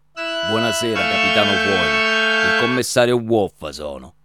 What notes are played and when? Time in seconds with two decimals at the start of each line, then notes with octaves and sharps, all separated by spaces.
0.17 E4 E6 F#6
0.95 A3 F5 G#5 C#6 E6 G6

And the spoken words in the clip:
Buonasera, capitano Fuoina. Il commissario Wolf sono.